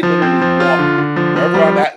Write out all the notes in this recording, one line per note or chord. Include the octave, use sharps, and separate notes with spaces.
F3
C4
F3
F4
D3
D3
F3
F3
G3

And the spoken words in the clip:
literally walk wherever I'm at